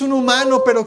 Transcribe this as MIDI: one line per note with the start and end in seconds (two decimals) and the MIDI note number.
0.11 0.74 72